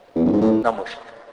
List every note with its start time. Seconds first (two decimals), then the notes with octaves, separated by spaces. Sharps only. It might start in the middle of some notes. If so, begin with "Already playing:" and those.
0.16 E2
0.25 F#2
0.33 G#2
0.42 A2